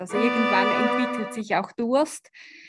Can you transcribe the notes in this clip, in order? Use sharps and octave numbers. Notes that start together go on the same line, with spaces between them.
B3 D5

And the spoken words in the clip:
Also irgendwann entwickelt sich auch Durst.